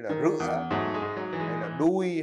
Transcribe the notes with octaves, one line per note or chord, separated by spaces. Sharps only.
D#3
E2
G#2 F#3 A3
G#3
G#2
F#3
E3
G#3
E3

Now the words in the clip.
là rữa hay là đuôi